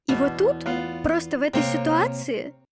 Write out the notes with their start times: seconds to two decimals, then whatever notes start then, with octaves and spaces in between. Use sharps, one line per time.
0.09 E2 B2
0.66 B3 F4
1.53 C3 A#3 C4 C#5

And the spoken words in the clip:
И вот тут Просто в этой ситуации